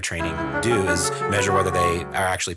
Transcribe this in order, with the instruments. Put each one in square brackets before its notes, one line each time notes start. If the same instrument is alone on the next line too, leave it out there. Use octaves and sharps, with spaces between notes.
[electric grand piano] C#2 [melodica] E4
[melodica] E4
[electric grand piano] C#3
[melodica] D4
[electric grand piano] F#3 [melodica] C#4
[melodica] D4
[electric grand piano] C#3
[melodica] A4
[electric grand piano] F#3 [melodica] A4
[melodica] B4
[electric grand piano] C#3 [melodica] F#4
[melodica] G4
[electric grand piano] C#2 [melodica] F#4
[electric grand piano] F#3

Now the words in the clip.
training do is measure whether they are actually